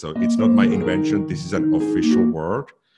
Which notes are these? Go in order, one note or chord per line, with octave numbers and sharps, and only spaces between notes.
A#3 D#5
A#3 C5
D#3 A#4
G#4
D#4 A#4
D#3
D#3
D#4
D#4 G#4
A#3
F#4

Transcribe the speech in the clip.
So it's not my invention. This is an official word,